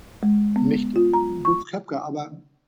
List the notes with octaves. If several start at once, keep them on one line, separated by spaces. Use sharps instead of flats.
G#3
B3
F4
A#5
C#6